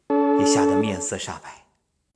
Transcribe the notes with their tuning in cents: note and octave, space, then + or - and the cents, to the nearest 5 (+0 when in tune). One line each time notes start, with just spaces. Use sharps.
C#4 +45 A4 -20